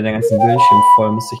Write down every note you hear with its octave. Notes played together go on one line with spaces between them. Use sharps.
A#4
C#5
G5
F5
B5